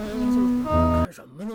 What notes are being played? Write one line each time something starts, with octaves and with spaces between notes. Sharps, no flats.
B3
E2 D#4